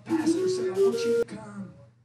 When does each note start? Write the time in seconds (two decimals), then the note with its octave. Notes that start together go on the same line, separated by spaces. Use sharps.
0.10 E4
0.19 D#4
0.26 E4
0.35 F#4
0.76 G4
0.92 A#4